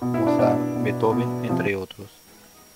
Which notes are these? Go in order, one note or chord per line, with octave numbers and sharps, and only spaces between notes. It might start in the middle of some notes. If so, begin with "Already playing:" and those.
B2
E4
D4
B2 D4
B2
B2
C3 F3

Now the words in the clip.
Mozart, Beethoven, entre otros.